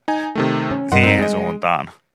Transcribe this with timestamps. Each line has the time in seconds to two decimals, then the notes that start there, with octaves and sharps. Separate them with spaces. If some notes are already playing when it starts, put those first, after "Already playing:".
0.08 D#4 G#5
0.35 C3 D#3 A3
0.71 C#4
0.92 G2 A#4 D#5 F#5 C6
1.03 C4 D#4
1.19 G#3 G#4 D#5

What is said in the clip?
siihen suuntaan.